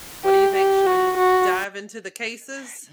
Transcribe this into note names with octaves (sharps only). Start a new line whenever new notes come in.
G4
G4
F#4
F#4